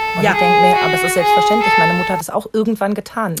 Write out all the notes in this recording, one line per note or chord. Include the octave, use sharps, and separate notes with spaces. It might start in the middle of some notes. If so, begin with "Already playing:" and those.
Already playing: A4
G#4
F#4
G#4
A4